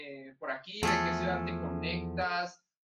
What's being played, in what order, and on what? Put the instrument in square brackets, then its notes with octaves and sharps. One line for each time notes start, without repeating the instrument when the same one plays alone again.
[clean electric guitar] E2 F3 [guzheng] A3 G#4 A4